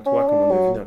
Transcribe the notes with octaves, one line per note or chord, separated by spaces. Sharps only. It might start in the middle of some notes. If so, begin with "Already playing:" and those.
C#4
D4
F#3